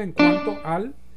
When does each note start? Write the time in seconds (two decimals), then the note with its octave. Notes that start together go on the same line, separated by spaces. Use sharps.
0.19 D4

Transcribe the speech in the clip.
en cuanto al